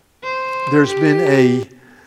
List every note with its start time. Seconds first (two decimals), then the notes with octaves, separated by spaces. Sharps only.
0.24 C5
0.86 G4